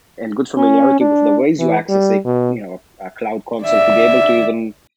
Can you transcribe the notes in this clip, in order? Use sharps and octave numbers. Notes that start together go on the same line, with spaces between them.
C#4
D4
E3
G3
B2
D5 E5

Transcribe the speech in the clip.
and good familiarity with the ways you access a, you know, a cloud console to be able to even